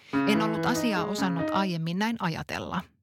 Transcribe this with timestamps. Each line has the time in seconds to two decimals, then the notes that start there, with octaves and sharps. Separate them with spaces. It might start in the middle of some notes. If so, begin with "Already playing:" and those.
0.13 C#3
0.34 E3
0.55 E3
0.75 D#4
0.97 G#3
1.18 C#3
1.39 D#4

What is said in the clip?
En ollut asiaa osannut aiemmin näin ajatella.